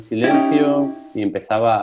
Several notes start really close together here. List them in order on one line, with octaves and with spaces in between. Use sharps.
E4 G4 C#4 D#4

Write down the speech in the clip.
silencio y empezaba